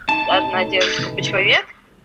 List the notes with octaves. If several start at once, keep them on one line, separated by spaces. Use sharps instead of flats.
D#4 A5
D#4
A3
A4
E3
E3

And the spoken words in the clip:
одна девочка-почвовед.